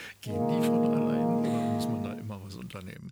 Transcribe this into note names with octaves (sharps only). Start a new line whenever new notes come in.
A#2 D#3 G#3 A#3